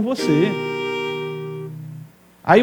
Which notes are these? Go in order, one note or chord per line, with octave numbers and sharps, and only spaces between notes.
B2 D#3 G4 A#4